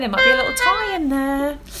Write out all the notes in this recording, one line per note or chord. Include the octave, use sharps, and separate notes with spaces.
C5
B4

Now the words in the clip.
There might be a little tie in there.